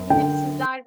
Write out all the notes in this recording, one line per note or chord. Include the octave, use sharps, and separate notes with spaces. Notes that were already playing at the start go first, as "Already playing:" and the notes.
Already playing: F#2
D3 G5